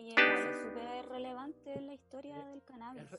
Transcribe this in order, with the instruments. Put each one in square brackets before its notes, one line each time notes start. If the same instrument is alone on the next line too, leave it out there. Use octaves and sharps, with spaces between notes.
[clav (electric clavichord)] B3 D4 D#4 G4 B4 A5